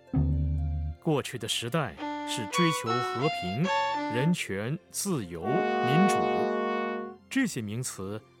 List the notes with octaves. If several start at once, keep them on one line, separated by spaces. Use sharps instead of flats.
D#2 D3 B3 C4
D4
B4 C#6
F#4 E6
F5
C#5 A5
D4
G#3 A#3 F#4